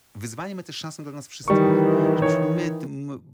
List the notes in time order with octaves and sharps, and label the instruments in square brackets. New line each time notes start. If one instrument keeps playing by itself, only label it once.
[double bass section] D#3 E3 [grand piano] G3 C#6
[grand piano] C#5